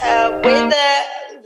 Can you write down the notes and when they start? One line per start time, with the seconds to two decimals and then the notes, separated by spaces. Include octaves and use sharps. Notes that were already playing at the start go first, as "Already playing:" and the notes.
0.03 D#4 G4 C5 D#5 F#5
0.45 A#3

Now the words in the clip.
uh, whether